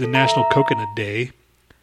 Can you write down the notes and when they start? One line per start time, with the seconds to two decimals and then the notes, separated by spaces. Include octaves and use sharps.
0.04 A4
0.15 A#5
0.26 E5
0.37 A#5